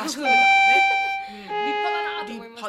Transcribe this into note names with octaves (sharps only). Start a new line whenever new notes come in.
G5
G#4